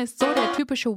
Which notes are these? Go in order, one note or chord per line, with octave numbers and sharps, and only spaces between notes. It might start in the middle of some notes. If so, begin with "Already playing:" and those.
D#3 A#3 B3 D#4
C#4 F4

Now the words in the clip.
ist so der typische